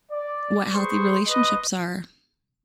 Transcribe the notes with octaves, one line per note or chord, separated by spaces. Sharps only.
D5
G#4 B4 C5 C6 C#6
B4 D#5